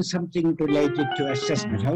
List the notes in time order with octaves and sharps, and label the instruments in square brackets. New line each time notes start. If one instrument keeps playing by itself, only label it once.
[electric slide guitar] G4
F4
G5
F#5
G#4
G#4
G#3
G2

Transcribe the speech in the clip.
is something related to assessment. How